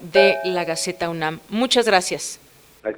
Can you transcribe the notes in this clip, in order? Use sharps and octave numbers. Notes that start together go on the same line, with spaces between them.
C#5 E5 G#5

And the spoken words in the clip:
de la Gaceta UNAM. Muchas gracias. Al